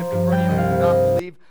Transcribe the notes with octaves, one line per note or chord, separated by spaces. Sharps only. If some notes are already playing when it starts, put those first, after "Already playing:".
Already playing: F3 A#5
G2
G3 G5
C2 D#5
F5
C3
D#5
C2